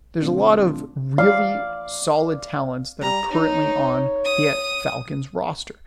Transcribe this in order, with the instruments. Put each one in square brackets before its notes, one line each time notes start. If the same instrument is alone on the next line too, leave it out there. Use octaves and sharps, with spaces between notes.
[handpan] B2 D3 A3 C4 D4 F4
[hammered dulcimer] D5 F5
[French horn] G3 [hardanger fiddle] A#5
[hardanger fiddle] D#4 [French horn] C#5
[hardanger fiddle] D#6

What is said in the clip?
There's a lot of really solid talents that are currently on the Falcons roster.